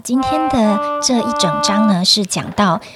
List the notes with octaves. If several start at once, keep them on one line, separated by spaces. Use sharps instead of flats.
C4
D4
D4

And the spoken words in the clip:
今天的这一整章呢，是讲到